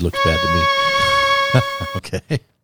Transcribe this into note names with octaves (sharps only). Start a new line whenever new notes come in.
C#5 C#6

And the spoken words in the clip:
looks bad to me. okay